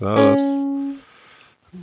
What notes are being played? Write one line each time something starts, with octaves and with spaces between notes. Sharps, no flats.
C#4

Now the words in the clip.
Ja, das,